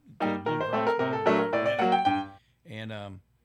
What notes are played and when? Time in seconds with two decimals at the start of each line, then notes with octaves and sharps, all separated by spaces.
0.20 G3 A#3 D#4
0.46 D#3 A#4
0.61 C5
0.73 A3 C4 A4
0.87 A#4
0.99 C3 A#4
1.13 A4
1.26 F#3 A3 D4 A#4
1.39 A#4
1.53 A2 D5
1.66 D5
1.79 F#3 A#3 F#5
1.92 G5
2.05 G2 G5